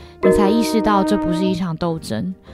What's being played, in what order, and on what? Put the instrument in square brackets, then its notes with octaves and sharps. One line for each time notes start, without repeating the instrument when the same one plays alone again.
[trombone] D#4 [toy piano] F#4 A#4 D#5